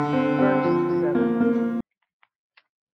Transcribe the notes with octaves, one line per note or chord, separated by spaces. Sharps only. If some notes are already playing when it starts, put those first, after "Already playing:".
Already playing: D3
C4
C4
F3
F3
A#3
A#3